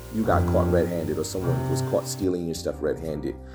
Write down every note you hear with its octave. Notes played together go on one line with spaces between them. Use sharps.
F2
C3